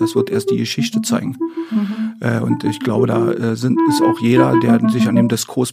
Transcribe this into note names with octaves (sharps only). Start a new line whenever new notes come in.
E4
G4
G4
G4
A#3
A3
A#3
C4
E4
E4
A3
A3
D4
D4
C4
G4
F4
E4
D4
E4
E4
E4
A#3
A3
A3
G3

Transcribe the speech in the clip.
Das wird erst die Geschichte zeigen. Mhm. Äh, und ich glaube, da äh, sind, ist auch jeder, der sich an dem Diskurs